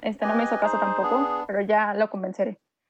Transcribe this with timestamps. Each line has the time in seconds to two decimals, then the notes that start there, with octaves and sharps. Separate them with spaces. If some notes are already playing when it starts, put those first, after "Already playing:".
0.21 G4 B4 D#5 G#5
0.62 D#4 G#4 C5
1.02 B3 D4 G#4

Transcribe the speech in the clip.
Este no me hizo caso tampoco, pero ya lo convenceré.